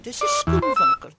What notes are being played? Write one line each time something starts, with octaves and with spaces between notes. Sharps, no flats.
D5
E2
C5
E6